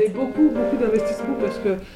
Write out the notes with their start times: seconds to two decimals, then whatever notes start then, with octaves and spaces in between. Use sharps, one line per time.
0.14 G#3
0.34 G#3 C4
0.55 G3 A#3 D5
0.76 G3
0.97 G#3 D5
1.18 G3 A#3
1.39 G#3 C5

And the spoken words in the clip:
faisait beaucoup, beaucoup d'investissements parce que